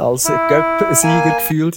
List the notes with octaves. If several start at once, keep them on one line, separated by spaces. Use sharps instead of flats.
E4
A#3 G#5